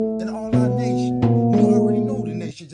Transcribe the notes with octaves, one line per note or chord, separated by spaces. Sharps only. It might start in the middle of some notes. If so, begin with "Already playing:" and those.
Already playing: A3
B2 B3
A#2 A#3
G#3
A3